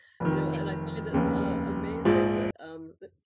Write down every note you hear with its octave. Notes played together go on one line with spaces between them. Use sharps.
F1 F2 D#3
F1 D#2 C#3
A#1 G#2 F3